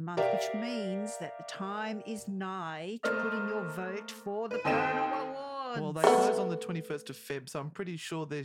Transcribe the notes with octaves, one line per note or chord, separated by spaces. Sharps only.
G4 A#4 D5 E5 F5
A3 A#3 C5 D#5 F6
B4
D#2 C4 A4 D#5 G5 E7
A3 B3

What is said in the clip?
month which means that the time is nigh to put in your vote for the paranormal awards well, they close on the 21st of Feb, so I'm pretty sure they're